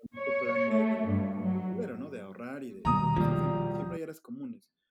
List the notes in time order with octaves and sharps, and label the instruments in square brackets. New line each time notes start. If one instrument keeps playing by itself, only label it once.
[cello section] C#5
A3
G2
F#3
[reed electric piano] D#2 B2 [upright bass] G3 A#3 [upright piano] A#5 D#6
[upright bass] D#3 [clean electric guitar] F3 G3